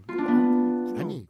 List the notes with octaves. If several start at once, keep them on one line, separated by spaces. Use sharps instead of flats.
F4
D4
B3